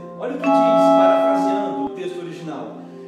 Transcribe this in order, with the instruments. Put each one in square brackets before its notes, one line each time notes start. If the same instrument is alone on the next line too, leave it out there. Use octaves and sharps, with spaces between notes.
[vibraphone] C#4 G#5 [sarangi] E5